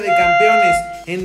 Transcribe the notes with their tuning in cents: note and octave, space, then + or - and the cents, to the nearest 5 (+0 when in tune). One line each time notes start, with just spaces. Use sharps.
F5 -10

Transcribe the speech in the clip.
de Campeones, en